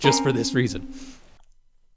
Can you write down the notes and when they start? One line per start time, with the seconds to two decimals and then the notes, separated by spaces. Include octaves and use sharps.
0.04 C4 C#4 A#4 G#5